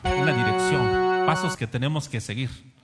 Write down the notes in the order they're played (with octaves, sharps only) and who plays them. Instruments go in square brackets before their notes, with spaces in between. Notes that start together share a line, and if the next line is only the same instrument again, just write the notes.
[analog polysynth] F#3 F#5 C#7 [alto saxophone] F#4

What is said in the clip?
una dirección, pasos que tenemos que seguir.